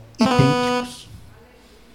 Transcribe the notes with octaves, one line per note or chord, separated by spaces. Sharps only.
A3
C4
B3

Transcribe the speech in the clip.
Idênticos.